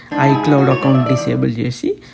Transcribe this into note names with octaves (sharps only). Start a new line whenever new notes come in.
G#2 D4
E4
G#2 G#4
A2 F#4
F#4
A2
C#5
G#2 D5
E5
G#2
D5
E2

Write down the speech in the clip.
iCloud account disable చేసి